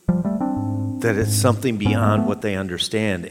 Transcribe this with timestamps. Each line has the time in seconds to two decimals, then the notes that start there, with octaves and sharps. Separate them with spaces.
0.09 F3 G3
0.24 G3 A3
0.40 C4 D4
0.57 G#2
1.21 G#2
1.85 G#2 B3 C#4
2.02 A3 B3
2.17 A3 B3